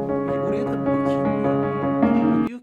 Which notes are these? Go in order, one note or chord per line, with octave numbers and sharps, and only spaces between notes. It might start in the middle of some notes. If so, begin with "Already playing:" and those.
Already playing: C#3 G#3
C#4
C#3
G#3
C#3
C#4
C#3
G#3
C#3
C#4
C#3
A#3
D#3